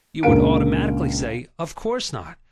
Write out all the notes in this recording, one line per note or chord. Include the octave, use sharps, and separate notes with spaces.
C#2 A#2 D4 A#4 F5 D7